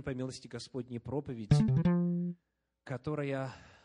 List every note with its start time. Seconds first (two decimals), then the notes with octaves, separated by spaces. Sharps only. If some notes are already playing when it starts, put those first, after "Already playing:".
1.51 D3
1.60 A3
1.68 C3
1.76 E3
1.85 F3